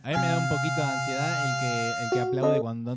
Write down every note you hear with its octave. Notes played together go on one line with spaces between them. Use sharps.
C3 F5 G#5 F6
F#4
C4 A4 D#5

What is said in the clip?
A mí me da un poquito de ansiedad el que el que aplaude cuando no